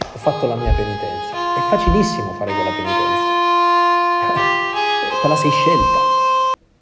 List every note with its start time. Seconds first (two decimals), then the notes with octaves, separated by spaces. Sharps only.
0.21 G#4
0.59 G#4
1.34 F4
2.47 D#4
2.86 F4
4.36 G4
4.74 G#4
5.12 C5